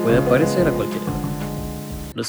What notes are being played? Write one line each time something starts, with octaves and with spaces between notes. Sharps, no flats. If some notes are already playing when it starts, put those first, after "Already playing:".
Already playing: F3 G#3
C#3
B3
G#3
F3
G#3
F3
D3
D3
G#3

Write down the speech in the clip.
puede aparecer a cualquier edad. Los